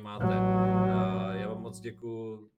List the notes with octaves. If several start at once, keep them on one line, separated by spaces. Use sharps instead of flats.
A1 F#3